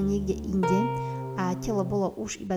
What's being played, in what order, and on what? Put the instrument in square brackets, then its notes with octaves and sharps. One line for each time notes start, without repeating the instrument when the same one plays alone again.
[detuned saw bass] D2
[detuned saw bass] C3 [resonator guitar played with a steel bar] A#4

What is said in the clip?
niekde inde a telo bolo už iba